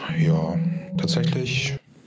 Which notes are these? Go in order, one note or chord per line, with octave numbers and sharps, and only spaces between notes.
E3
D#3
F#3
E3
F#3
E3
C3
C3
C#3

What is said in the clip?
ja, tatsächlich,